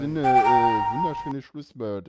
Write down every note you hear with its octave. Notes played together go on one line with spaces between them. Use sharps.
G5
G5
A#5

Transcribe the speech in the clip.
Sinne, äh, wunderschönes Schlusswort.